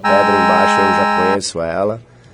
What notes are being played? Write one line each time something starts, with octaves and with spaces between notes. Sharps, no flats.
G#3 G5 G#5 A#5 E6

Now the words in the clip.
pedra embaixo, eu já conheço ela.